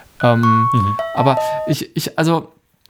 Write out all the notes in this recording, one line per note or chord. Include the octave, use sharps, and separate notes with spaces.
F#6
C#6
E5
A5
D#5